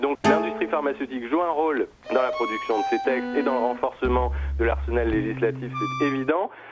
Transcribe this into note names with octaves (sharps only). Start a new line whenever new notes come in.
A3 G#4 A4
D#5
C#6
G5
B3
C#2
C3
D6